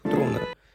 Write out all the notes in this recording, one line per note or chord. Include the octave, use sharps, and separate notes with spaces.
F3 A3 D4 A4
G#4
A4
B4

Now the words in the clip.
Вот ровно